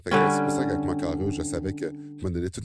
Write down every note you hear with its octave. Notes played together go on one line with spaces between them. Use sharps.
D3 G3 C#4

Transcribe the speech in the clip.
Fait que c'est pour ça qu'avec ma carrure, je savais que je me donnais toutes